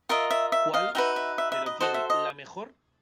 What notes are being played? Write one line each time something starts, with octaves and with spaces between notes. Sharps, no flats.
F4 A#4 D#5 E5
E5
E5
D#5 F5
D#4 F#4 B4 E5
E5
E5
E5
D#5
F#4 A4 C5 D#5
E5
D#5